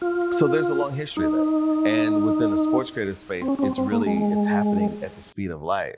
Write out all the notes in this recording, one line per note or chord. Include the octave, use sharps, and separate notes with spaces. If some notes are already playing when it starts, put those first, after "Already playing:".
F4
D#4
C4
C#4
C#4
C4
C4
A#3
G#3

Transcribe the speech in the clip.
so there's a long history there. And within the sports creative space, it's really, it's happening at the speed of light,